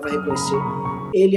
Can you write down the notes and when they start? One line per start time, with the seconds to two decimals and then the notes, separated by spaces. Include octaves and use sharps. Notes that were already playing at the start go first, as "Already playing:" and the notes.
0.03 F6
0.10 F#2 D#6
0.29 C#3 A#5
0.35 B5
0.48 F#2
0.54 C#6
0.61 B5
0.66 C#3
0.85 C#3 C#6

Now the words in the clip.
vai reconhecer. Ele